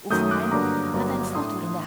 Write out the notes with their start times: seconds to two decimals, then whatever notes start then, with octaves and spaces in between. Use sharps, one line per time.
0.10 F#2 D#3 F#3 A3 D#6 G6
0.31 D6 F#6
0.52 G2 D3 F#3 A#3 D4 A#5 D6
0.93 G1 G2 F#3 A#3
1.35 A2 A3 D4 C6 D#6